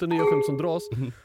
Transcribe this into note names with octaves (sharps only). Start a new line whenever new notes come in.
A5
G#4
G4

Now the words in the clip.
det nya skämt som dras. Mhm.